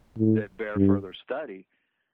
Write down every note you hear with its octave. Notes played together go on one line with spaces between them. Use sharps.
A2
G2